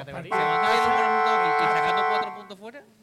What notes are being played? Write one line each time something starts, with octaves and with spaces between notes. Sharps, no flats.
A4 E5 F#5 G5 C6 C#6